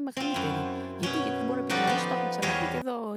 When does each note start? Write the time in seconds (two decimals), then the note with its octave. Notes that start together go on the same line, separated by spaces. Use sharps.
0.17 C4 F4
0.34 F#2 E4
1.03 B2 C#4
1.70 F3 G3 D#4 F#4 A4 D5
1.87 F3 B3
2.42 E2 G3 C#5 D#5 F5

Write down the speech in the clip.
μεγαλύτεροι. Γιατί, γιατί δεν μπορώ να επικοινωνήσω, το έχουμε ξαναπεί και εδώ